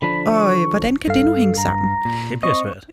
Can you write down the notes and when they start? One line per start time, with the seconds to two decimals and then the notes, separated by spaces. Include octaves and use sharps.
0.02 D3 F3 D4 B5
0.29 C#6
1.08 G2 A4 F5
1.57 A#5
2.05 A#2
2.43 C4 D#5 C#6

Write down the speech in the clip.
Og øh, hvordan kan det nu hænge sammen? Det bliver svært.